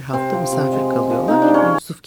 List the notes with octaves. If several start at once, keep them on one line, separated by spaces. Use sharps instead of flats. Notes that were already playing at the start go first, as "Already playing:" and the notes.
C3 C4
F3
C3
G#3
C3
F3
C3 D#4
D4
G#3
C#4